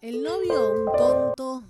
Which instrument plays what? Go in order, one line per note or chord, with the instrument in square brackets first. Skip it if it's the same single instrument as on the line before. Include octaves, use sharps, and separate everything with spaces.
[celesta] A4
[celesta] A4 [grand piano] C5
[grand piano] D#5 [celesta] G5
[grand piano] D5
C5
D5